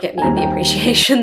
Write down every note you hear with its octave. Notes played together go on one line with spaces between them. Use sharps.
G#5
D#2 D#3 G3 C4 A#5
G5